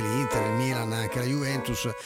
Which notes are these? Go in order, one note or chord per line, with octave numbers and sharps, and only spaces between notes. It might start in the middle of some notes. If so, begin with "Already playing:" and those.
Already playing: A4 B4
A3 D4 G4 A#4 C5
A3 C4 D#4 G#4
A3 C#4 E4 B4 C#5
A#3 D4 G4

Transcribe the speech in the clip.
l'Inter, il Milan, anche la Juventus,